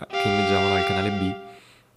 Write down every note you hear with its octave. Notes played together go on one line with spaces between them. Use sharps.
G4 F5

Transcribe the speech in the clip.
che inneggiavano al canale B.